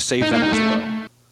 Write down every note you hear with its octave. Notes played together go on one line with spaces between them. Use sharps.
D#4
A#3
D#4
A3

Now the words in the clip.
save them as well.